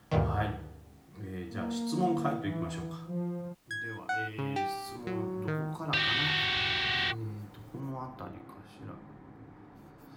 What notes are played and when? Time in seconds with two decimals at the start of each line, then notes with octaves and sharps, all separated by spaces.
0.11 D2 G2 A#2 D#3
1.50 A#3
2.41 E3
3.06 F3
3.71 G#6
4.09 F#5
4.38 C#3
4.56 G4
5.07 F#3
5.48 D#3
5.94 F#4 G4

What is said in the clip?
はい、えー、じゃあ質問回答いきましょうか。では、えー、質問どこからかな？えーとこの辺りかしら。